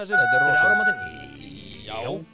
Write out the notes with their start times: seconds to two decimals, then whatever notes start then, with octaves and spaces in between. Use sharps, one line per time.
0.13 F#5